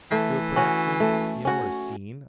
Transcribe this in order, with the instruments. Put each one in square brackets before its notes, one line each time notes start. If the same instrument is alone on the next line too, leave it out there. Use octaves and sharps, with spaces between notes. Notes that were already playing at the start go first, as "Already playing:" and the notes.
[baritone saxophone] E3 [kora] A3
[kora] C#4 F#4 C#5
A3
C#4 F#4 C#5